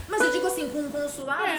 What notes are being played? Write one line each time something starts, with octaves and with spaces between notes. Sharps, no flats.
B4